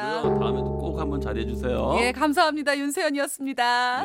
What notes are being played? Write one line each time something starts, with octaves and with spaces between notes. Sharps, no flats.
C#2 G#3 F#4 G4 A4